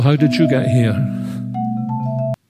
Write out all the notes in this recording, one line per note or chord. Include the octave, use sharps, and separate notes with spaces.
B3 E5
D#5
B2 E5
D#4 E5
G3
B3
B2
A3 F#5
C3
A5
C3
E5
E5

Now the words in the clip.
how did you get here?